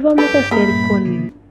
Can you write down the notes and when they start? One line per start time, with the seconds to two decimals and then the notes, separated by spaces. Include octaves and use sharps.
0.18 C#4 G4 A4 B4
0.51 C#3 A#3 A#4 B5
0.70 G2 A#2 G3
1.05 B2 D3 D#3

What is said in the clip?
vamos a hacer con